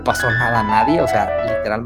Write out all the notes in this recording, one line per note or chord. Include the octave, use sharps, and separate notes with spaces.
F#6
G#6
A6
G#6
B5
A5
G#5
E5
E5
F#5
E5
D5
E5
C#5